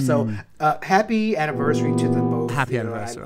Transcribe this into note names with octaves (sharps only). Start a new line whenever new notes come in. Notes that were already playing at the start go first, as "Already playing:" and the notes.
A#2 E3 B3 G4